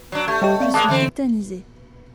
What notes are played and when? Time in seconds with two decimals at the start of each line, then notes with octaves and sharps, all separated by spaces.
0.12 F#3 D4
0.28 A3 G4 C#6 G#6
0.42 G3 G4 C#5 D#5 G5
0.60 C4 D5 F5 C#6
0.74 G#3 A#3 A5 D6 F#6
0.88 D3 E3 A3 C4 C#4